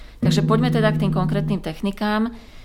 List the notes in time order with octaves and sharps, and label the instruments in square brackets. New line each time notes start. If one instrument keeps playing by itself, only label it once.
[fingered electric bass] D#3 F3 A#3 B3